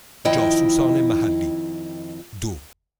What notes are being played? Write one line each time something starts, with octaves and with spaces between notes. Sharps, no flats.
F2 D#3 E4 D#5 G5